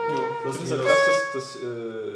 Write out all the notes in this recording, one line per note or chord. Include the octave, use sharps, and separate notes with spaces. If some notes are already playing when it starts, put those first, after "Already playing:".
Already playing: A#4
C#5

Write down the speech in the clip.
Jo. plus Ich finde es halt krass, dass, dass äh,